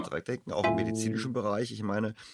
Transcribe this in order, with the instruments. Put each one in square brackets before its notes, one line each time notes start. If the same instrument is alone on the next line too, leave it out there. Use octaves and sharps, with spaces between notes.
[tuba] A2 [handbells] F4 E5 G#5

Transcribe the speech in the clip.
wir direkt denken, auch im medizinischen Bereich, ich meine,